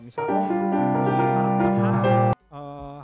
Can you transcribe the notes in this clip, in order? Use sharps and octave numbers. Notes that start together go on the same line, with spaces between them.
A#4
G3 D4 G4
G3
F4
G3
D4 G4
C3
C3 A#4
C3 G4
F4 A#4
G3
G3
G3 F4 A#4
A#2
A#2
G4 C5
A#2